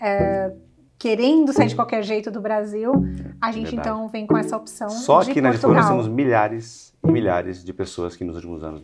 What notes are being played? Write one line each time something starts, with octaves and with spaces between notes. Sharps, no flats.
E2 B2 F#3 B3 E4
B2 A3 D#4 G#4
C#2 C#3 F#3 C#4
E3 A3 D#4 F#4 A4
E3 A3 D#4 A4
A2 E3 B3 E4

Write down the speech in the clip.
é, querendo sair de qualquer jeito do Brasil, a gente Verdade. então vem com essa opção. Só aqui na Editora nós temos milhares e milhares de pessoas que nos últimos anos